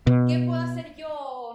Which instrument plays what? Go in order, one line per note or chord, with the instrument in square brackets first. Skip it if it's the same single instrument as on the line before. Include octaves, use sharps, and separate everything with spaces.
[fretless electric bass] B2